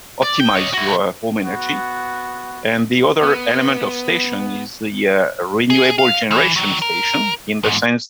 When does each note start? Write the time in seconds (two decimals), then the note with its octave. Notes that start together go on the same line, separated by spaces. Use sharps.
0.23 D5
0.40 G5
0.55 C#5 D#5
0.74 E4 F#4
1.43 B3 F#4
3.23 B3
5.70 G#4
5.98 F5
6.31 E3
6.56 D#3 F#3
6.82 A#4
7.64 E2 G#2